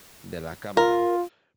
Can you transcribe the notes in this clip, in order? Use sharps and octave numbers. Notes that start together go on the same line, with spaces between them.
F4 A#4